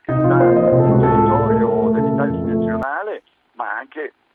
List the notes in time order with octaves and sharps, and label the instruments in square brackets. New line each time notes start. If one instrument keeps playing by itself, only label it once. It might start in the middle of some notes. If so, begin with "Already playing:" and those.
[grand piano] C3 D#4
F3 F4
A#3 C5
F3 D#5
C5
C3
A4
C#2 F#4
A2 A4
A2
A3 A4
A3 A#4
A3
A3
C#3 A4
A3
F2
A3